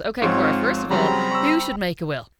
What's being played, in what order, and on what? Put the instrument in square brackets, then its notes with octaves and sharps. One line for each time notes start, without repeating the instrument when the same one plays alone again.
[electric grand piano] G#2 F3 C4 [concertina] F4 C#5
[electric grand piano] C#3 F#3 G3 [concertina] C4 A#5 B5
[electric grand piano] C#6 E6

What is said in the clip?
Okay, Cora, first of all, who should make a will?